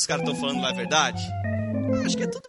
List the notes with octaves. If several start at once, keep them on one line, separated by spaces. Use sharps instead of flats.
E3
G5
B3 G#5
B3
F#3 F#5
F#3 A5
F3 G#5
A#5
F3
A5
G2 F#5
G2 F5
A3 D#5
E5
G#2 D#5
C4 D5
A3 C5
F3
B4
F3
A#4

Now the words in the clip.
os caras estão falando lá a verdade? Ah, acho que é tudo